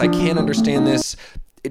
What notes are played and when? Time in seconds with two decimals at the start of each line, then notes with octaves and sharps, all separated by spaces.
0.01 F3 D4
0.19 F3
0.38 A1
0.57 A2
0.76 B2 D#4